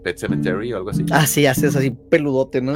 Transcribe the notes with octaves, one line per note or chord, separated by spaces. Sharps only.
D3 A3 D4
C#3 E3 G#3 D4
C#3 E3 G#3 D4